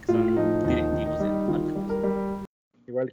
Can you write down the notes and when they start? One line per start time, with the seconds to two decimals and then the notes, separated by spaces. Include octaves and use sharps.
0.09 A2 F4
0.36 F3 D#4
0.64 D#2 D#4
0.92 D#3
1.06 D#4
1.20 G3
1.48 D#3 F4
1.76 G3
1.89 A#4
2.03 G3